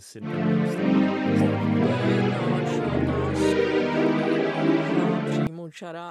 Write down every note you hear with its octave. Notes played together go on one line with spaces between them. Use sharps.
D3 F3 A3
G3 C4 D#4
G#2 D#3 G3 A#3
B2 G3 B3 E4 G#4
D3 F3 A#3
E2 C3 D#3 G#3
G3 B3 D#4 G4 A#4
D#3 G#3 B3 E4 G4
D#3 G#3 C#4 E4 G4
D3 F3 A3